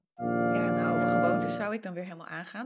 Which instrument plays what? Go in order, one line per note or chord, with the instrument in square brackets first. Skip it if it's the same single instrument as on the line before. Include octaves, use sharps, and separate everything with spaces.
[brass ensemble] A#1 D#2 A#2 F3 D5 F5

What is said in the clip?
Ja, nou over gewoontes zou ik dan weer helemaal aangaan.